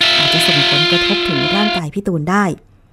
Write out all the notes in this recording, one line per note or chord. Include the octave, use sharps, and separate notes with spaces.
F4 E5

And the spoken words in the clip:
อาจจะส่งผลกระทบถึงร่างกายพี่ตูนได้